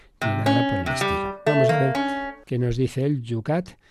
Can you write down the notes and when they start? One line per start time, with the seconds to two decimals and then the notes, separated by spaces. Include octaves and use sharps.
0.21 C3
0.46 C#4
0.86 C3
1.01 G3
1.46 A3
1.69 A#3
1.95 C#4